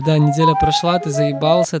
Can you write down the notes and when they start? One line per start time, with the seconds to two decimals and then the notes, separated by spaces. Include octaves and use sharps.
0.01 A#5
0.21 F5
0.39 B5
0.52 G5
0.71 G#5
0.85 F5
1.00 G#4
1.13 E5
1.30 C#4
1.43 E5